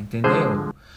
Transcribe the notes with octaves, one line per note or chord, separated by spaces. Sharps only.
D3 F3 G#3 G#4 C5